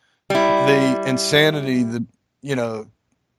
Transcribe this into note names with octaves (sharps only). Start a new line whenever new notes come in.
G3 E4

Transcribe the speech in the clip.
the insanity, the you know,